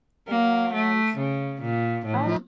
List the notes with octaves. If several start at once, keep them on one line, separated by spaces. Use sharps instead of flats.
A#3
A3
C#3
A#2
A2